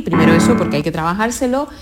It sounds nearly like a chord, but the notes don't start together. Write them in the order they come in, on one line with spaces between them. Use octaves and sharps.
F#2 A2 D3